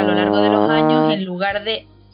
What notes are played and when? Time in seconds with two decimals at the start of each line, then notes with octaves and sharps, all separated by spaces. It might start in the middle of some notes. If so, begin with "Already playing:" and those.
Already playing: G#2
0.67 D#3